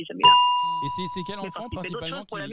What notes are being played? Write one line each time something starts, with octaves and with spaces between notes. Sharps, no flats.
B5 F7